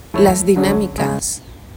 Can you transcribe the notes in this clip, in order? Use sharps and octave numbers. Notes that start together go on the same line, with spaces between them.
E3 A3 E4 A4 C#5
D3 F#3 C#4 G#4
C#3 G#3